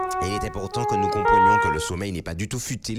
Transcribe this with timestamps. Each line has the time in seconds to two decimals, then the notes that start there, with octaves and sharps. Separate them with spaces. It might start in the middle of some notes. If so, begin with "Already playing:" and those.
Already playing: F#4
0.73 G#4
1.25 A#4